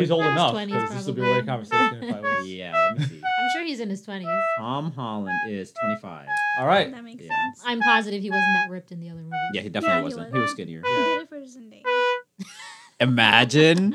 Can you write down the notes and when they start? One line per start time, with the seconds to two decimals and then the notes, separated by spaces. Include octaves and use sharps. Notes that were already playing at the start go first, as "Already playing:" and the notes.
0.20 G#4
0.71 A4
1.22 B4
1.72 A4
2.23 C#5
2.73 E5
3.25 F#5
4.26 E5
5.28 G#5
5.77 E5
6.29 G#5
7.31 A5
7.81 G#5
8.32 G#5
9.33 F#5
9.83 E5
10.34 D5
10.85 B4
11.86 B4